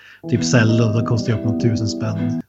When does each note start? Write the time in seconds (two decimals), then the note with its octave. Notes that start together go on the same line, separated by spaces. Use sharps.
0.23 E3
0.38 B3
0.54 G3
0.69 D#4
0.84 E3
0.99 B3
1.14 G3
1.29 E4
1.44 B3
1.59 G3
1.74 G3
1.90 E4
2.04 E3
2.19 B3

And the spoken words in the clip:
typ Zelda då kostar ju upp mot tusen spänn.